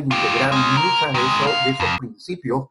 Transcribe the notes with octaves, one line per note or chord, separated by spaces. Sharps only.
F4 G4
G#3 C#4
A#4
D#3 G#3
F5
F2